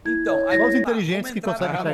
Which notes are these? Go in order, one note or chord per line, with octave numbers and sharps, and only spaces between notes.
E4 G#6
C#5
E4 A#6